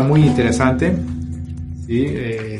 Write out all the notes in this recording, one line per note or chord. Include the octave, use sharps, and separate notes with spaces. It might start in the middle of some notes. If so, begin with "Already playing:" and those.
F#1 E2 B3